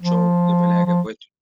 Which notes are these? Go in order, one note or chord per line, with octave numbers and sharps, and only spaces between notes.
F3
F3